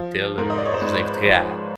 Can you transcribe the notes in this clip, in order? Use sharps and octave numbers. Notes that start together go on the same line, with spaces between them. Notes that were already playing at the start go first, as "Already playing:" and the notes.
Already playing: F3
G#2 A#4
D#5
D5
C#5
C5
G#2 B4
F3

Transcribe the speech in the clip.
que telle, euh, je vous inviterai à